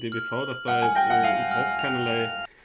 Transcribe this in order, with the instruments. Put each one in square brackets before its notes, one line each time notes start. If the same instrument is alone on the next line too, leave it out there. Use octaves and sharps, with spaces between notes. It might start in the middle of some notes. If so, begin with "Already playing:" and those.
Already playing: [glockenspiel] F#7
F6
F#7
[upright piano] F#5 [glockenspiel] F6
[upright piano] G#5
[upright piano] G5 [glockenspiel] A#6
[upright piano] F#5
[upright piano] F5 [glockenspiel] D#7
[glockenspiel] F6
F7
F7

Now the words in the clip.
DBV, dass da jetzt äh, überhaupt keinerlei,